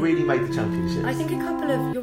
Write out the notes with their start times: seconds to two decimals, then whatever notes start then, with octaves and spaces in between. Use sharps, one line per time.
0.10 C#3 F4
0.48 F3 E4
0.86 C#3
1.25 C4
1.62 D3